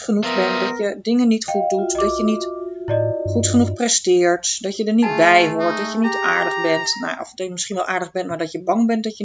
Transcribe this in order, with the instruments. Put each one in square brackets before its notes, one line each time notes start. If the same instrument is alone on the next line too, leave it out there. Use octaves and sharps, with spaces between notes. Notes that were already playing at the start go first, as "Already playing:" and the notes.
[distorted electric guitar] F3 G3 [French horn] B3 [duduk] A#4 [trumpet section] E5 C6 D#6
[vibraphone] D#5 F5 [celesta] G5
[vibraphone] F4 F#4 E5
[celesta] D#5 D6
[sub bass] A2 [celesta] E4 D5 D#5
[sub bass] G2
[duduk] A3 [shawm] F4 [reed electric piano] G#4 G#5 A5
[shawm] D#4
[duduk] G4 [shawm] A#5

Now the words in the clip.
genoeg bent, dat je dingen niet goed doet, dat je niet goed genoeg presteert, dat je er niet bij hoort, dat je niet aardig bent. Nou, of dat je misschien wel aardig bent, maar dat je bang bent dat je